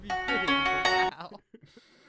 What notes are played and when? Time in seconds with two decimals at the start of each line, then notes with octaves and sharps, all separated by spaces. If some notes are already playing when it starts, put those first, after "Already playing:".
0.10 F#4
0.28 C#4
0.48 C#4
0.66 F#4
0.85 F#4 A#5